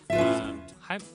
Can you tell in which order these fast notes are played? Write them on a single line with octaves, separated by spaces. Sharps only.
E5 F4 B4 C#4 E4